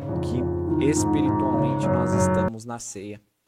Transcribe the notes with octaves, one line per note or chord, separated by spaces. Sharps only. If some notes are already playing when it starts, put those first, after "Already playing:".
Already playing: G#2 C#3
F2
F2
D#3
G#2
G#2
C#3
F#2
F#2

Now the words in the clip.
que espiritualmente nós estamos na ceia.